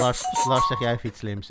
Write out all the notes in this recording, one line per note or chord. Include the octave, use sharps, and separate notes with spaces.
F#5
A#5
C6
C#6